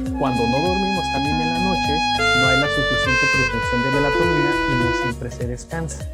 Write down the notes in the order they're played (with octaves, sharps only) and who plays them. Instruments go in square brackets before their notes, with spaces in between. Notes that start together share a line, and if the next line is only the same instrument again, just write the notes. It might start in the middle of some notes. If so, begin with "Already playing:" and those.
Already playing: [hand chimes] C4
[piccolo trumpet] G#5
[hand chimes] B3
[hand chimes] A4 [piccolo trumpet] F5
[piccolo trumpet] D5
C5
B4
[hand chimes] A4
F4
E4
E4
F4